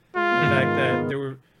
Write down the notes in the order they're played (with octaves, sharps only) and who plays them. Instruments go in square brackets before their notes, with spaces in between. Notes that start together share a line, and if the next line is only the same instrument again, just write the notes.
[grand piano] G#3 [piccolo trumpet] F4
[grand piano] B3
G#2
[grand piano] D#3 [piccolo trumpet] F4
[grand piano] G#3
B3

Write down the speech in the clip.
The Mhm. fact that there were